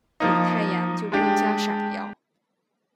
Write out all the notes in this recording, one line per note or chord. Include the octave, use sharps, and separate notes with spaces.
F3 A#3 D#4
G#3 D4 G4